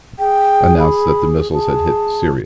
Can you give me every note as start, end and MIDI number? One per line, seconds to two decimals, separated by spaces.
0.19 1.48 68
0.19 0.74 79
0.79 1.26 83
1.53 2.32 68
1.53 2.32 81